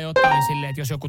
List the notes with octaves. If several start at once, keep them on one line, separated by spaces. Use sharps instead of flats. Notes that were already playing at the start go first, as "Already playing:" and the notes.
C5
G5
A#5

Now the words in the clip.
jotain silleen, että jos joku